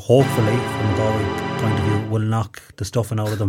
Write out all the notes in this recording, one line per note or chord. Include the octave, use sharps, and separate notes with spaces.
F2 A2 C#3 G4 B5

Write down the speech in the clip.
Hopefully, from a Galway point of view, it will knock the stuffing out of them